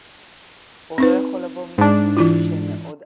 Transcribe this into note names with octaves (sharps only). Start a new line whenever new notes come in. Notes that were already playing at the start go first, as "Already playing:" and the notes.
C4 D#4 B4
G#2 D4
E3 E4 F4